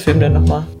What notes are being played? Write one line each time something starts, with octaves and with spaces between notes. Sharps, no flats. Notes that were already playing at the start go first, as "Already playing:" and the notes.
F#2
A2
D#3
E2